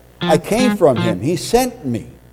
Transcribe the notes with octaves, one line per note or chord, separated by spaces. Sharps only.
F3
G#3
F3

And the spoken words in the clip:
I came from him. He sent me.